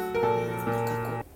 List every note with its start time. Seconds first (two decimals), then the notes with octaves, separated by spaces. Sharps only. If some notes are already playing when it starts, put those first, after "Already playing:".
Already playing: F#3 A3 F#4 A4
0.15 A#4
0.23 A#2 A4
0.67 A#2